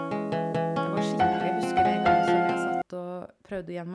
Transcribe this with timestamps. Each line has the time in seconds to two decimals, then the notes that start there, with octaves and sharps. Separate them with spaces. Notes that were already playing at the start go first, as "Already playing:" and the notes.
Already playing: E3 C#4
0.11 G#3
0.32 E3
0.54 E3
0.76 C#4
0.97 G#3
1.19 F3 F#5
1.40 F3
1.63 C4
1.77 F#5
1.85 G#3
2.05 F3 F5
2.28 F3
2.49 C4